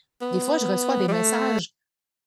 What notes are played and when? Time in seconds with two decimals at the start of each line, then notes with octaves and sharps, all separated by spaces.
0.22 B3
1.08 G3
1.13 A3